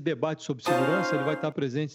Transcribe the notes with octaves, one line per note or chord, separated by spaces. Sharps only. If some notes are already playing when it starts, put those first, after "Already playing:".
C#4 D#4 F4 C5 F5 A5 D#6